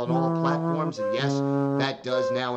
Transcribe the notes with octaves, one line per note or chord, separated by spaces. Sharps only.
E3
C5
C#3
C5